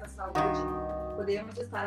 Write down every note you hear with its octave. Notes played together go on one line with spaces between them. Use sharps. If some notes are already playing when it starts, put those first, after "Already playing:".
G2 D#3 F#4 D#5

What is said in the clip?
da saúde podermos estar